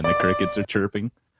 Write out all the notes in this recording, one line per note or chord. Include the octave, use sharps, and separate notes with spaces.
D5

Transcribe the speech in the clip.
and the crickets are chirping.